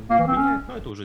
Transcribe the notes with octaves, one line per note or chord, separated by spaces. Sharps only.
A#3
E3
C4
C#4